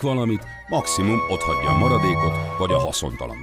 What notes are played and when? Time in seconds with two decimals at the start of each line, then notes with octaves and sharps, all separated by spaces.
0.81 E2 C#6
1.66 F#2 D#3 G5
2.68 C3 C#5 C6